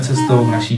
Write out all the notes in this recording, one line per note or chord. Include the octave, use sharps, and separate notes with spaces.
D#4
C#4
D#4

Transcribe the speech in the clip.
cestou k naší